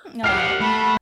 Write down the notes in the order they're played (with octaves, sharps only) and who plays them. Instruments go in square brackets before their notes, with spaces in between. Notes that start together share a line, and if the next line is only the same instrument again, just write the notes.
[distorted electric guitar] G4 A#4 [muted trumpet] F#5 [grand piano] F6 C7
[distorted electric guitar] A3 [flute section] B5